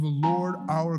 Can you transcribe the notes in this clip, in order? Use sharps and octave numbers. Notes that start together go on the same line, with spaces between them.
E3 G3 C4 G#5 A#5
F#3 A#3 C#4